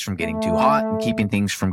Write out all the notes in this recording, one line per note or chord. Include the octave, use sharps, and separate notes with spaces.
A3